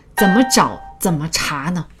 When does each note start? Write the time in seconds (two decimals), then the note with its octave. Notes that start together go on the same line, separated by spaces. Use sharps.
0.18 G5 A#5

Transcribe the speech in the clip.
怎么找？怎么查呢？